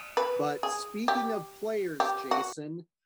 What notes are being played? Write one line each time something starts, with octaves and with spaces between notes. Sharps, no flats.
B4
G#4
G4
G4
F#4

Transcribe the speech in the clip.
But speaking of players, Jason,